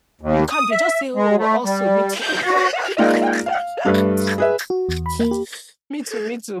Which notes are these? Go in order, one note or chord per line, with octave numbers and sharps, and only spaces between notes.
D#2
D#6
E5
G#3
A3
G3
G6
F#4
G#3 A#3 D#4 F4 D5 D#5
F5
G2 G3 A3 B4
G#4 B4 E5
F#4
E2
B5
A#3
G4